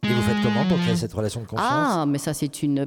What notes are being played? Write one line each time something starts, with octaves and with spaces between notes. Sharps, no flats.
G#3
F#3
F3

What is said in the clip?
Et vous faites comment pour créer cette relation de confiance Ah, mais ça c'est une